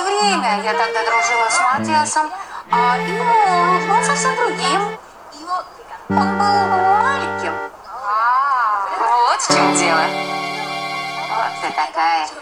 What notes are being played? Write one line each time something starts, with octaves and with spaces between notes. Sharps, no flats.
G3
A#4
F5
A2
F3 A4
G2 D4 G4 A#4
D3 F#3 D4 F5 G5 C#6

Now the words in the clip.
время. Я тогда дружила с Матиасом, а ему был совсем другим. Он был маленьким. Вот в чем дело. Вот ты такая.